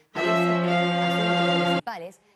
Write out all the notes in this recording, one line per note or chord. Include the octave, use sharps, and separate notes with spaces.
F3 C#4 E5
F5